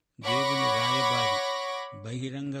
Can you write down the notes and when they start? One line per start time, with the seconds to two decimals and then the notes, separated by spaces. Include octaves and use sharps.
0.24 C#5 F#5 B5 C#6 D6 A#6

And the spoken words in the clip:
దేవుని రాయబారి బహిరంగ